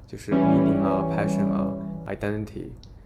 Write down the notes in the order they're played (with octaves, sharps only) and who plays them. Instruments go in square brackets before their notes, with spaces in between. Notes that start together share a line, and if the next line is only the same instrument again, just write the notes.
[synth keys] E3 G3 C#4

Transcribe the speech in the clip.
就是 meaning 啊，passion 啊，identity。